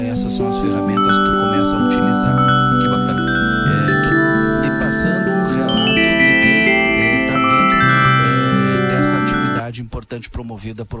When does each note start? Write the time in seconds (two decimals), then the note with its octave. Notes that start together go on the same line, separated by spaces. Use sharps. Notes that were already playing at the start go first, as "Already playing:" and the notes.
Already playing: B3
0.16 G3
0.40 G4
0.63 D4
0.86 G3
0.97 E6
1.09 G3 F#6
1.33 G4
1.56 D4
1.80 B3
2.02 G3
2.26 C3
2.38 E6
2.48 C3 F#6
2.72 B3
2.95 G3
3.18 E4 F#6
3.28 G6
3.35 F#6
3.42 A3
3.53 F#6
3.65 D3
3.88 G4 A6
4.11 E4 A6
4.35 A3
4.58 C4
4.81 A3
5.04 F#3
5.27 G4
5.50 C4
5.69 G7
5.74 A3 F#7
5.87 E7
5.96 E4 B6 D7
6.19 C4 B6 D7
6.43 A3 B6 D7
6.57 D7
6.66 G4 C7 E7
6.89 E4
7.01 B6 D7
7.13 C4
7.35 C4 E6
7.44 D6
7.51 E6
7.59 G3
7.72 A6
7.80 C3 G6
7.89 F#6
7.98 E6
8.05 C3 D6
8.29 C4
8.52 G3
8.75 F#4
8.99 D4
9.21 A3
9.34 F#6